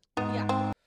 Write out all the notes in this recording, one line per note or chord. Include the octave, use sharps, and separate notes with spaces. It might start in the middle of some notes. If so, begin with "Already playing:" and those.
G#2 B3
C4